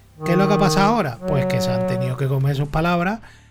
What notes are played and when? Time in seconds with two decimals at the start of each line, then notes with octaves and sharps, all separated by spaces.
0.18 D#3
1.19 F#3